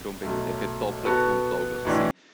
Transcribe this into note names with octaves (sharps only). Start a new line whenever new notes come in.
B1 B2 F#3 A3
B2 B3 F#4 A4
B1 A2 E3 D4